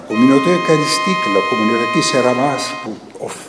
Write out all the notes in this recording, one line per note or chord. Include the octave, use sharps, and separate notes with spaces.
D#5 C6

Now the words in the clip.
communauté eucharistique, la communauté qui se ramasse pour